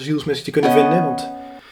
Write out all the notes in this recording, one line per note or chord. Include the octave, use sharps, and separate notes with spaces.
B3 C#4 D#5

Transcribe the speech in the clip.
zielsmissie te kunnen vinden. Want